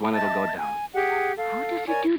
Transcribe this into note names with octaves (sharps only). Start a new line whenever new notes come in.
D#5 E5 A5
G#5
G4 G#4 F#5
A4 F5
A#4 C#5 D5 G#5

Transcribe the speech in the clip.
when it'll go down. How does it do